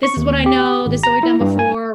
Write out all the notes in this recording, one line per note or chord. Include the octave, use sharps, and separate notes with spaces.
C#6
D#2
G4
G#1
A#5
E4
G2
G#5